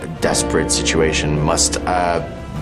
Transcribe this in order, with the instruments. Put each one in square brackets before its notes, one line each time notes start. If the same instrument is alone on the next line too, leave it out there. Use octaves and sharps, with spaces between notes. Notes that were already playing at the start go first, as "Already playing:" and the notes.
[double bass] C#2 F3 [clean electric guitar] A#3 D4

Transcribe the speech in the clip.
desperate situation must uh,